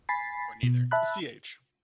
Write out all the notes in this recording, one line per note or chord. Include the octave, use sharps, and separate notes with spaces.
G#5 B5 A6 B6 C7
B2
E5 A5 B5 F#6